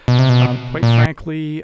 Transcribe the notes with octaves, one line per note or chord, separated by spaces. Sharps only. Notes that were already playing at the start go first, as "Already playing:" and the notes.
B2
C3
B2
A#2